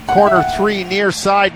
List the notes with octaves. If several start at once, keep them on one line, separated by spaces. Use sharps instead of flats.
F#5
G5
E5
F#5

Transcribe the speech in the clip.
Corner three near side.